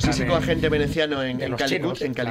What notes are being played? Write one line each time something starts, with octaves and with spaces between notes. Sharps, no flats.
G#1 C#2 C#3 C4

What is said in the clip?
famosísimo de- agente veneciano en, en Calicut, chinos, en, claro.